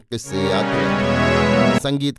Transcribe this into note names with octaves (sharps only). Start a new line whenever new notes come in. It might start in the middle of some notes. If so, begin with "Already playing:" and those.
C#3 G3 C#4 A#4 C#5
B4 D#5
E2 B2 G#3 B3 C#5 E5
A#2 G3 A#3 C#5 E5